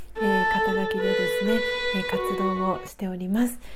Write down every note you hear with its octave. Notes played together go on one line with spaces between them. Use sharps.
A4
B4
B4
F#4